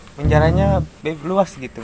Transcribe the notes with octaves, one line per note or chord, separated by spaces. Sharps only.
D#2 A#2 D3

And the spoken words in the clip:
penjaranya be- luas gitu.